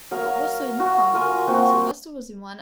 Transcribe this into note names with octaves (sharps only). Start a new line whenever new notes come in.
F#3 A#4 F5
F#4
F4 A#4 G#5
A#3 C4 F#4